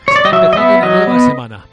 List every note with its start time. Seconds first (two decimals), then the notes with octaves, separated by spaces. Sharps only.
0.08 C#5
0.16 D5
0.25 D#5
0.32 F#3 E5
0.53 D#5
0.57 B3 E5
0.83 F#3 D#5
1.07 B3